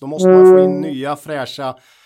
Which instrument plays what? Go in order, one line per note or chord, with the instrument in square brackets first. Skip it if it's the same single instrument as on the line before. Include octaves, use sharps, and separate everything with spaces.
[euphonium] F#3